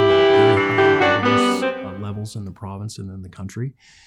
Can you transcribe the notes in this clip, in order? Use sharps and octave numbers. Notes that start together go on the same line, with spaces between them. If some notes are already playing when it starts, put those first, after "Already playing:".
Already playing: E4 G4
E3
G2
E3
D3 E4 G4
F#2 D4 F#4
F#2 G3 B3
F#2
C4